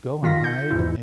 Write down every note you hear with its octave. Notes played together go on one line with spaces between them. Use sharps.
D#3 F4 A#6 B6
G6 C#7
E2 G#2 E4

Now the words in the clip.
Go and hide, uh,